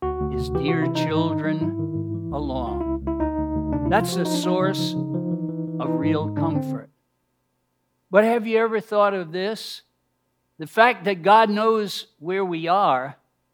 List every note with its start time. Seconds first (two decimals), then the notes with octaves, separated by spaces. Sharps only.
0.02 D2 F#4
0.20 D2
0.38 C3
0.55 E3 G4
0.68 C3 F#4
0.82 E4
0.91 E3 D#4
1.09 G#2
1.26 D#3
1.44 F#3
1.61 G#2 E4
1.79 D#3
1.96 G#2
2.15 E3
2.31 C#2
2.49 C#2
2.67 C#2 F4
2.81 C#2 E4
3.02 C#2
3.07 E4
3.20 D2 D#4
3.37 D2
3.55 D2
3.72 C3 D4
3.86 F3 E4
4.00 F4
4.08 F3 F#4
4.25 F3 D#4
4.35 D4
4.43 F3 D#4
4.60 C#3
4.79 F3
4.96 C#3
5.14 F3
5.31 E3
5.49 E3
5.67 E3
5.85 E3 D#4
6.02 G#2
6.20 G#2
6.37 D3 D4
6.55 C4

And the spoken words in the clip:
his dear children along. That's the source of real comfort. But have you ever thought of this? The fact that God knows where we are